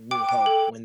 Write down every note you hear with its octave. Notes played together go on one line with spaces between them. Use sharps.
G5 D6
G5
A4